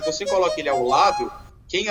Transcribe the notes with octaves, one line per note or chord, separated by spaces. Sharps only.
D#5
C#5
D#5
F5
F5
G#5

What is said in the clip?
você coloca ele ao lado, quem